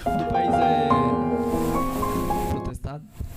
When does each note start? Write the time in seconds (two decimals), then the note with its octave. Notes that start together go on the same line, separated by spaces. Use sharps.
0.06 E2 F5
0.27 A#3
0.34 G5
0.47 E2
0.53 F5
0.61 G5
0.69 A#3
0.90 E2 C6
1.10 E2
1.31 A#3
1.52 E3
1.74 C4 C#6
1.95 G#2
2.02 C6
2.15 F3
2.30 G#5
2.36 G#2